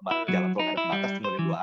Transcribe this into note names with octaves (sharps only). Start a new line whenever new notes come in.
E4
F#3
D#4
E4
G3
C5
E3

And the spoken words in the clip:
hmm. jalan tol nggak ada pembatas, kemudian dua